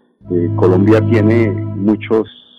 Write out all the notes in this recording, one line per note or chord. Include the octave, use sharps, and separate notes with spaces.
G#1 E4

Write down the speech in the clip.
eh, Colombia tiene muchos,